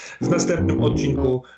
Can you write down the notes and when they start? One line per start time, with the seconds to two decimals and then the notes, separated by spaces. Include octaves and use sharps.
0.21 F#1
0.58 C2 F#2
0.79 B1 A#2
0.93 G#1 D#2
1.17 C#3